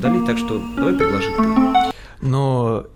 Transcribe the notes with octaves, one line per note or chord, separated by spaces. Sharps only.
A#3
C#4
A4
A3
C4
F#5